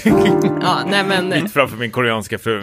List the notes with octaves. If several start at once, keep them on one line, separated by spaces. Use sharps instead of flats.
D#3 G3 D4 F4